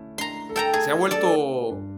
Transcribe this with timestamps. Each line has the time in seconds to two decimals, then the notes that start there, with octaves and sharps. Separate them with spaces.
0.18 A#5 C6
0.56 A4 G5 A#5
0.73 G#4
1.11 A4 D5